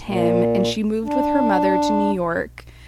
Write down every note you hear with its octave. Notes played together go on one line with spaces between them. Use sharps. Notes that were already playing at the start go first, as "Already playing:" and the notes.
A#2
D4